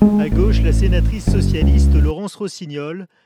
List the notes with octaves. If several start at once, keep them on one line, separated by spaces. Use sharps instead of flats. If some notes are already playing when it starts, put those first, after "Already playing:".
G#3
A1
F#1
C#2